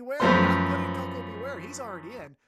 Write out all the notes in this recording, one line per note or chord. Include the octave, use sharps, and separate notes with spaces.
F#2 F3 A3 B3 C5 C6